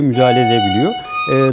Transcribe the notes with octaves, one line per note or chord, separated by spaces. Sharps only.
F#5
D#6